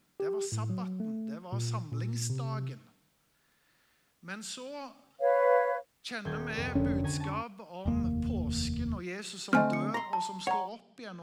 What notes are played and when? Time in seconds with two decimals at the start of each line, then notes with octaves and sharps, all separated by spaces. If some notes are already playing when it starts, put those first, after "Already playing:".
0.20 G4
0.52 A2
0.70 F#3
1.00 A3
1.52 A#2
1.92 A#2
2.30 C3
5.20 B4 C#5 F5
6.25 D#1 G6 G#6
6.55 C2 F2
6.75 F1 D3 C#4
7.04 D3 C#4 G#5 A#5
7.20 A5 C#6
7.86 F1 D#2 A#3
9.53 D3 A3 C4 D#5 G#5 F6
9.73 C#7
9.94 A#5 C6
10.13 A5
10.47 C#5 F#5 A#5